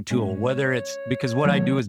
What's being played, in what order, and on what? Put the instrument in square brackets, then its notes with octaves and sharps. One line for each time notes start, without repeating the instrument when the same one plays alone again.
[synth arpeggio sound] A2 G#3 C#4 [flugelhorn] C#5
[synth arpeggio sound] D#3 F#3 A3